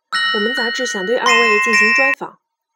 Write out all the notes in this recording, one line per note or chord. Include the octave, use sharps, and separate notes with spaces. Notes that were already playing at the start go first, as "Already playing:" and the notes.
E6 F#6 A#6 F#7
F#6
C6 A#6 C7 D#7 E7
A#6 D7 E7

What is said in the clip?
我们杂志想对二位进行专访。